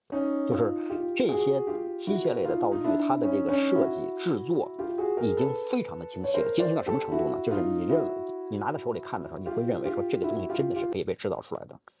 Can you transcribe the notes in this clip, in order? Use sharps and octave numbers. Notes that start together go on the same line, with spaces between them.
C#4 D#4
D#4 F4
F4 G4
F#4 G#4
F4 G4
E4 F#4
D#4 F4
D#4
D4 E4
C#4 D#4
C#4 D#4
E4 F#4
F4 G4
F#4 G#4
G#4 A#4
A4 B4
C#5
A#4 C5
C5 D5
G4 A4
E4 F#4
D#4 F4
E4 F#4
F4 G4
F4 G4
E4 F#4
F4 G4
F4 G4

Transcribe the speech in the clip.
就是这些机械类的道具，它的这个设计制作已经非常的精细了。精细到什么程度呢？就是你认为你拿在手里看的时候，你会认为说这个东西真的是可以被制造出来的。